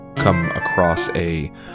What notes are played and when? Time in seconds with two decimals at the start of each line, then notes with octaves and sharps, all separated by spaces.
0.17 C#3 E3 E5
0.31 C5
0.43 D5
0.61 A5
0.83 F#5
0.97 F4 D5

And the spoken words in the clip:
come across a